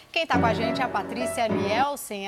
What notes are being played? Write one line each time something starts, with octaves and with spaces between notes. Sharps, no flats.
F#1 F#2 E3 G3 F#5
E5
E5
A1 G2 F#3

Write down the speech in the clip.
Quem está com a gente é a Patrícia Nielsen.